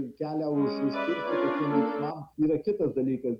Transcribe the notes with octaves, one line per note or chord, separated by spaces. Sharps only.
G3 G#3 C#4
B4 D5 E5
C#4 D4 F4 A#4 C#5 D5
A#3 D4 A4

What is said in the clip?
kelią už užkirsti tokiem veiksmam yra kitas dalykas.